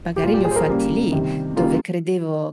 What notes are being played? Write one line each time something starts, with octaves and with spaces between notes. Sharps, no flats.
G4
A#2 G3 A#3 F4
G4
G#4
C5
A#4
C#3 G3 A#3
C3 D#3 G3
C#3 G3 A#3 F4